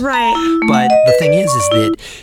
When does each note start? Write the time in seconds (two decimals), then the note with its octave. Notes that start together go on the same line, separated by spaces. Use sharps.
0.13 A#5
0.35 E4
0.62 A3
0.74 F#5
0.90 D#5
1.08 B4
1.22 D5
1.47 C#6
1.60 D5
1.72 E4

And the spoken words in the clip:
Right. But the thing is, is that